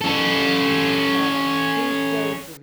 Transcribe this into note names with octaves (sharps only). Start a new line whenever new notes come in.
C#4 A4